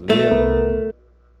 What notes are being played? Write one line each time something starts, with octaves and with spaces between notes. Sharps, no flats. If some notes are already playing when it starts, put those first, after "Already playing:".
A3
C2 B3 A#4